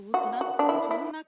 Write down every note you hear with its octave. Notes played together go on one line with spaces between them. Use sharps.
F#4
F#4
D4
E4
E4